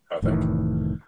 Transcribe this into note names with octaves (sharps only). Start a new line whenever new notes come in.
F1 A2 D#3 E3